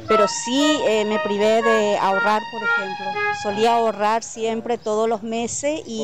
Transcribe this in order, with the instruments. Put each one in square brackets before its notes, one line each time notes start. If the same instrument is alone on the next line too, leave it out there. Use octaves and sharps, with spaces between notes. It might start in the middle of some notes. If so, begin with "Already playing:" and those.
[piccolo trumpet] E5 [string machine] A#5
[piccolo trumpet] D#5
[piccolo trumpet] D#5 [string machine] A#5
[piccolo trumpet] C#5
[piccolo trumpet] A#4 [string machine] A#5
[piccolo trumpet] A#4 [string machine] G#5
[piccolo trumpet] G#4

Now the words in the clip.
Pero sí eh, me privé de ahorrar, por ejemplo. Solía ahorrar siempre todos los meses y...